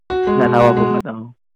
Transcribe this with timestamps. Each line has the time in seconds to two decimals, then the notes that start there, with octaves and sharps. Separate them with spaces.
0.10 F#4
0.27 G#3
0.43 B2
0.60 F#4
0.77 G#3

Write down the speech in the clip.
nggak tahu aku nggak tahu.